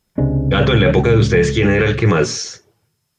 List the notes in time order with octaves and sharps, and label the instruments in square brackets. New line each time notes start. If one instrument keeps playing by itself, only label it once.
[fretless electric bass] C#2 C3 G#3 D4